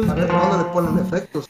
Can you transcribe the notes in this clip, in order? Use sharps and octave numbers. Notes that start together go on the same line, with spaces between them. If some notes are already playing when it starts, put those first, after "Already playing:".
F3
E3
F3
F#3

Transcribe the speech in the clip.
a ver cuándo le ponen efectos